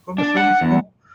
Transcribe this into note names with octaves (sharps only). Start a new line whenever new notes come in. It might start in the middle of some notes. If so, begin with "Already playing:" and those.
D4
F#5
E2